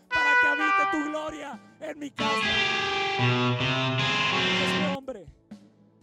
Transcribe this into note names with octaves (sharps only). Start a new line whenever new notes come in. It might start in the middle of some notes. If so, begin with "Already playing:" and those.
B4
G4
A3
G4 G#4
B2
C3
C4 G#4
F#3 C4